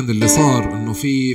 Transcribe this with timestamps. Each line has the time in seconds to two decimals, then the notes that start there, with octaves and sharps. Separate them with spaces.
0.21 G#3 D4
0.36 F#4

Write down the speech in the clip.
اللي صار إنه في